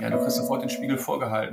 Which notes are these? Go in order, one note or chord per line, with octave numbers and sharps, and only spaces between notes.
A#3 B3 B4 C#5 D#5 E5